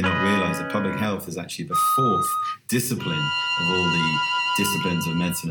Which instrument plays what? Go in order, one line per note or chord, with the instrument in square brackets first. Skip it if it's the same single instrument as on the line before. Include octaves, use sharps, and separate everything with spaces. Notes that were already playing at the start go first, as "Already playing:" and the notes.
[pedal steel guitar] C#4 B4 D#5
[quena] D#6
[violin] B5 F6